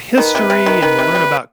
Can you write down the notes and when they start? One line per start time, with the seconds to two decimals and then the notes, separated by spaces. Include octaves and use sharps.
0.18 D#3 B4
0.35 C3
0.50 C3
0.66 D#3
0.82 D#3
0.98 C3
1.15 G3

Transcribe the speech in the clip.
history and you learn about